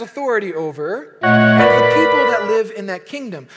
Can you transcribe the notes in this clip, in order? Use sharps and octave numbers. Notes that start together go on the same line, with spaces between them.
A#2 A3 C#5 D#5 F#5
A#4 B4 D5 B5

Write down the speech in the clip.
authority over and the people that live in that kingdom.